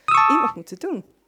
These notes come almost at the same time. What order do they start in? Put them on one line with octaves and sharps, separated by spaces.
D#6 E6 C#6 A5